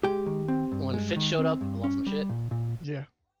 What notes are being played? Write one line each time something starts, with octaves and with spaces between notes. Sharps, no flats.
G#3 G4 G5
D#3
C4
G2
G#3
D#3
C4
G2
C#4
G3
A#2
A#2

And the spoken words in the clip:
When Fitz showed up, I lost my shit. Yeah.